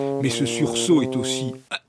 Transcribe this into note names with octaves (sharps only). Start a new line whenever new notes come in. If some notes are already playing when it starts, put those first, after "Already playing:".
Already playing: C#3
A#2
C3